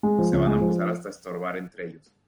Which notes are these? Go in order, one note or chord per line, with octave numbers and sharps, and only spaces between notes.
G#3
F3
C#2
G#3
F3